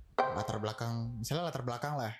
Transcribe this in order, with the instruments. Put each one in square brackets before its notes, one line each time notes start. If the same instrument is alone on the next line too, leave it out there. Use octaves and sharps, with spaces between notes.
[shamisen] C5 G5